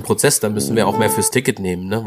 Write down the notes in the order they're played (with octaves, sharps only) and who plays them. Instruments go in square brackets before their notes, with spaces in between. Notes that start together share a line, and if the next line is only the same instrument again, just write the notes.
[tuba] C#2
[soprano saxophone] A4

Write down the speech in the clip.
Prozess, da müssen wir auch mehr fürs Ticket nehmen, ne?